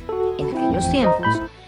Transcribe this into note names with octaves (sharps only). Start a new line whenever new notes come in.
F#4 A4
C4 E4 G5
A1 F2 F3 G5
C5 D#5 A#5
A2 B5 G6
E4